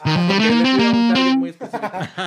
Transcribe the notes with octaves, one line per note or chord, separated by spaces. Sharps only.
D#3
F3
G3
A3
A#3
C4
A#3
A#3
C4